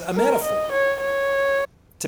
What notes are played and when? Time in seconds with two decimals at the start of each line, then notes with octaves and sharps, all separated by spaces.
0.15 A#4
0.44 D#5
0.73 C#5
1.01 C#5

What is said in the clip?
a metaphor. To